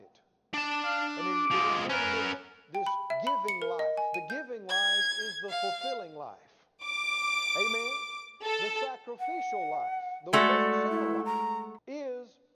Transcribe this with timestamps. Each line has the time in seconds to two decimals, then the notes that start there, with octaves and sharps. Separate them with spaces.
0.54 D4 A5
0.85 F5
1.20 D6
1.51 F3 G#3
1.90 C#4 A#4 B4
2.75 G5
2.87 B5
3.10 E5
3.27 B5
3.48 C#7
3.62 A#4
3.79 D#5
3.97 G#5
4.14 D#7
4.30 G6
4.69 G#6
5.49 F5
6.85 D6
8.44 A4
9.20 F#5
10.33 G#3 A3 F#4 D5
10.90 E4
11.25 A#5